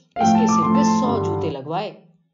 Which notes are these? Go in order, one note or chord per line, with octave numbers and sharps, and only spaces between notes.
F5
A2 F3 A3 G5
A5
D6
A2 F3 A3 C6
A5
C6
G2 D3 G3